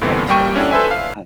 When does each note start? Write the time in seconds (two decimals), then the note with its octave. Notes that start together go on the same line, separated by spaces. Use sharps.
0.01 G2 A#2 D3 E3 B3 C4
0.28 A1 G3 A#3 G5 C#6 D#7
0.56 C#4 D4 E4 F#4 A4
0.71 A4 B4 C5 E5 G#5
0.91 F5